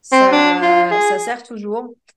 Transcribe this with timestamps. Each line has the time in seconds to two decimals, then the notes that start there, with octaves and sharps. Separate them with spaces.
0.12 C4
0.32 D4
0.62 F4
0.91 G#4